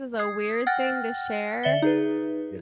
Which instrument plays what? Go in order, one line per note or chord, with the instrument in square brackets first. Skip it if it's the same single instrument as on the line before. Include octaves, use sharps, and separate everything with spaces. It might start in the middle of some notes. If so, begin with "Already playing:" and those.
[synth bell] D#6 G#6 C7
F#5 G5 F6 F#6 A6 A#6
D3 D5 E5 A6 C#7 G7
D#4 G#4 B4